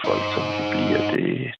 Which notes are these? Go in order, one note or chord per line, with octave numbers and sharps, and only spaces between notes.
D#4 C5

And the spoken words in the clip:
folk, som de bliver, det,